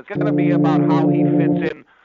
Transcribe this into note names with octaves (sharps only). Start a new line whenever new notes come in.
D3 F3